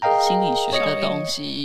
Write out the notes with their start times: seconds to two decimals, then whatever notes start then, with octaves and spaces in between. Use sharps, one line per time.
0.02 G#4 A#4 D#5 F5 G5 A#5
0.73 C#5 D#5 C#7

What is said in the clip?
心理学的东西。